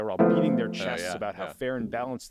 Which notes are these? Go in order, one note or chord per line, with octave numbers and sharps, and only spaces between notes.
F3 A3 B3 E4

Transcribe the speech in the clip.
were all beating their oh, chests yeah, about how yeah. fair and balanced